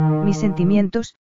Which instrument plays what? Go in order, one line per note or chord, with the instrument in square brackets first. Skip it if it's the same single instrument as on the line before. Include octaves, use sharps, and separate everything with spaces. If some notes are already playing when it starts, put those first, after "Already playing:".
Already playing: [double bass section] D#3